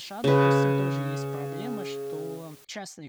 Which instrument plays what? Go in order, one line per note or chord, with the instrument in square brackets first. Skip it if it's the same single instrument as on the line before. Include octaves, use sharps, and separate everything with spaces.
[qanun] C#3 B4